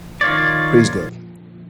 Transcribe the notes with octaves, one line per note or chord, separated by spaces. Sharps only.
D#3 F4 C#5 D5